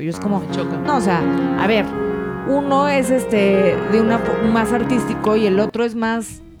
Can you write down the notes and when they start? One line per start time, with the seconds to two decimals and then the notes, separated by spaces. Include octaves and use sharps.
0.13 F#2
0.49 C#3 F3
0.85 F#2 F4
1.03 A#4
1.21 C#3 F3 C#4
1.39 C4
1.56 C#2 C#4
1.75 C#4
1.93 C3 G#4
1.97 F#3
2.11 F#4
2.28 C#2
2.65 C3 F#3
3.01 C2 C5
3.18 A#4
3.35 C3 F3 A#4
3.53 G#4
3.72 C2
3.90 G#4
4.08 C3 F3 C5
4.25 A#4
4.43 C#2
4.61 G#4
4.79 C#3 F3
4.86 D#4
4.98 F4
5.15 C#2
5.51 C#3 F3